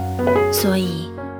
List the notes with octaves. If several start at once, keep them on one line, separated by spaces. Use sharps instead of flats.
B3
B4
G#4